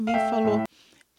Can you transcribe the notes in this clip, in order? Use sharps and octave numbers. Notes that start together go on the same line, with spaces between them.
F5
A3 E5 G5
A2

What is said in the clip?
mim e falou,